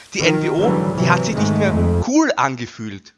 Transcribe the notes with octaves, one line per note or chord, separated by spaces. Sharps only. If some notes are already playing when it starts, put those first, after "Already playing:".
D#3
G#2 D3 E3 F#3 G3
C3 E3 F#3
G#2 D#3 G#3 A3
F2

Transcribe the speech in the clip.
Die NWO, die hat sich nicht mehr cool angefühlt.